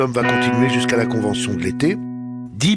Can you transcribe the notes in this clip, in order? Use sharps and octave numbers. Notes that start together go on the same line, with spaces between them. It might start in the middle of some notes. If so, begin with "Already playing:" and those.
B2 F#4 B4